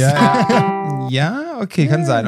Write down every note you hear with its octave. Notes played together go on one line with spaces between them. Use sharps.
E4 G4
G3